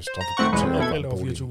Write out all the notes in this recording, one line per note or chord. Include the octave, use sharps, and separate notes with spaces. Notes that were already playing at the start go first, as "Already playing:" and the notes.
C5
A#5
G#1 A3 C4 F#5 C#6
B1 E2 B2 G#3 B4
C4
A1 B2 E4 A4 G#6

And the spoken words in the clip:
strømforbrug til alt opvarme over boligen.